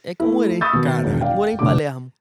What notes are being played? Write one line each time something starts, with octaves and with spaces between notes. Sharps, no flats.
A3 E4
B5 C#6 D#6 E6 G6 A6
B2 D#3
E1 D#3
D5 F5 G5
F1 D3 D6